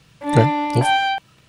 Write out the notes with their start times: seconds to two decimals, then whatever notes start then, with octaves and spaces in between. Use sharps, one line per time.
0.24 D4
0.84 G5